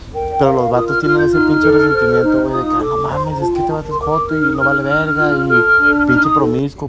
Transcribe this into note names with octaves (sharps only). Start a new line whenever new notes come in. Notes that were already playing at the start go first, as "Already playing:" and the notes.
A#4 G5
A#4 F5
F4 D#6
F6
F4 F6
G6
D#4 F6
A4
C5
D#4
F4 D#6
A4 D6
C5 C6
A#5
F4 A5
G5
A#4 A5
C6
A#4 D6
D#4 F6
D#6
D#4 F6
D4 F6
F4
A4 F6
D4
D#4 F6
D#6
A4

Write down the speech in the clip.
Pero los vatos tienen ese pinche resentimiento, güey, de que, ah, no mames, es que este vato es joto y no vale verga y pinche promiscuo.